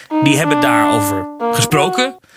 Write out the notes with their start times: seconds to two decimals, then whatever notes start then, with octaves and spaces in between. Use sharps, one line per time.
0.11 D#4
0.43 D4
1.41 A#3
1.73 F#4